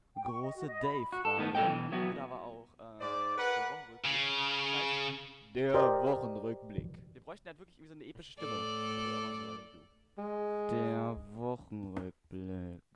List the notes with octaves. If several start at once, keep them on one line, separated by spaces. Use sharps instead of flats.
G5
C#6
D#5
F#4
D#5
B5
F#4
A4
A2 D#3 B3
G2 F#3 A4 D#5 G5
B2 E3
F#3 B3 E4 F#4
G#2 G#3 C5 D5
A#4 B4 F#5
C#3
G4 A#4 C5 D5 D#5 G5
A2 A4 D5
G#3